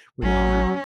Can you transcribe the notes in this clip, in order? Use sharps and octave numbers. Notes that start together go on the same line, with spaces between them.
A1 F#3 C#4